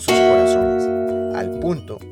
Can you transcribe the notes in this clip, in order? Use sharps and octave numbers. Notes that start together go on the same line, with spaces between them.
A#3 F#4 E5